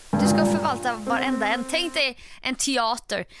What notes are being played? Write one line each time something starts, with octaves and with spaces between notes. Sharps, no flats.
G2
A#2
C4